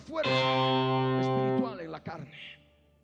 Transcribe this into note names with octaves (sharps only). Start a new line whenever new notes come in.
C3 C5